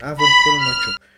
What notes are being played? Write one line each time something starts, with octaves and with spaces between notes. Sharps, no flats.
B5
F6